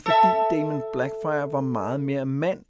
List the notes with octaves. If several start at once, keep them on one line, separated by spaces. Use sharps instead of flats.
A4 E5